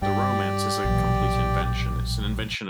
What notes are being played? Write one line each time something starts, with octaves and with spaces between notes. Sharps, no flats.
G2 G4 D5 G5
A#1 B2 E3 F#3